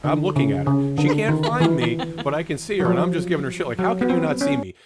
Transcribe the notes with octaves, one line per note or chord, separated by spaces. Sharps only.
D3
C#3
C#3
D3
D#3
E3
F#3
F3
F#3
B3
C4
C#4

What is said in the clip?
I'm looking at her. She can't find me, but I can see her, and I'm just giving her shit. Like, how can you not see me?